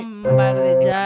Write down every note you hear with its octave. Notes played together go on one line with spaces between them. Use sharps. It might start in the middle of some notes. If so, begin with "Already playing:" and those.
C3 C5